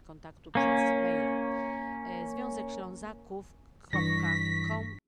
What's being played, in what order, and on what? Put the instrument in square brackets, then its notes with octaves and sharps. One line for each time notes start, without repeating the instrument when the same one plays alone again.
[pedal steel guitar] A#3 C#4
[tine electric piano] G2 [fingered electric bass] E3 [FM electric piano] C#6 A#6 [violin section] B6